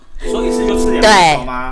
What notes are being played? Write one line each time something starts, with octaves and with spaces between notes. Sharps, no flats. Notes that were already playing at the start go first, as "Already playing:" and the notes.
B3 E4 F4 G4 A4 B4